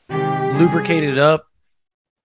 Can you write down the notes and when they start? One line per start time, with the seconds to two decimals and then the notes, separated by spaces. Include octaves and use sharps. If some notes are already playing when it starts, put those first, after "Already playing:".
0.10 C3 D#3 G#3 G4
0.53 C3 G3 G#4